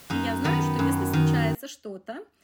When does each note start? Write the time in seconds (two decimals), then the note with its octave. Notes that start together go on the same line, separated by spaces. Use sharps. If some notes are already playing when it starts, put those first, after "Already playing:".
0.10 F#2 D#4
0.44 D#3 B3
0.79 F#2
1.13 D#3